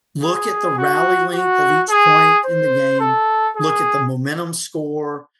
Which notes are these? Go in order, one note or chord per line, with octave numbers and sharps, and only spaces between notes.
G#4
F#4
F#4
G#4
C5
A4
G#4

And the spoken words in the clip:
Look at the rally length of each point in the game. Look at the momentum score.